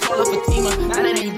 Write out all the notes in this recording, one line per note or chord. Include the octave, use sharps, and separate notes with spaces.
C5
A#4
G4
A#4
G4
F4
G4
F4